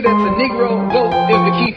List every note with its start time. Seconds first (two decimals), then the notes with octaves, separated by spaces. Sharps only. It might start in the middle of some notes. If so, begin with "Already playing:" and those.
0.06 G#3 C6
0.27 G3
0.49 G3
0.70 G3
0.90 F3 G#5
1.12 G5
1.33 C#6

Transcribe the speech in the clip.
that the Negro vote is the key